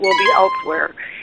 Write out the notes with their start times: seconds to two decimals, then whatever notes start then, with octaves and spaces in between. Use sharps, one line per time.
0.04 C#7
0.11 B5
0.18 G#6
0.25 C6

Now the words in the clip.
will be elsewhere.